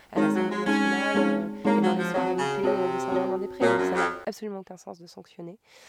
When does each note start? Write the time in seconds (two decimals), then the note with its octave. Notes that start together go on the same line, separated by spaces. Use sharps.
0.16 D#3 G#3 C4 D#4 G#4 C#5
0.34 F#3
0.50 G#3
0.66 G#3 C4 C#4 D#4 G#4 C#5
1.15 G#3 C4 D#4 G#4 C#5
1.65 G#3 A#3 C4 D#4 G#4 C#5
1.81 F#3
1.97 F3
2.13 F#3 C4 F#4 C#5
2.38 C#3
2.62 C3 C4 F#4 C#5
3.12 C4 F#4 C#5
3.61 A#2 C4 F#4 C#5
3.78 F#2
3.94 F2